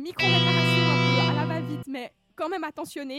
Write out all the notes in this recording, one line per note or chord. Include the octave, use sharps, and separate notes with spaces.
B2 F3 E4